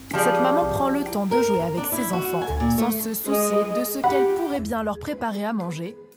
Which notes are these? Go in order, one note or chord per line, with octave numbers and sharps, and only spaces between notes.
F3 G3 G#4 D5
A#4
A#4
D4
E4
F#4
G#5
A#2
A3
G#3 G#4 D#5
G4 F#5 B5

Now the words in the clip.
cette maman prend le temps de jouer avec ses enfants, sans se soucier de ce qu'elle pourrait bien leur préparer à manger,